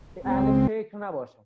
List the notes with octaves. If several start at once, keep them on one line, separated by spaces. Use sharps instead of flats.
C#2 C#3 G#3 C4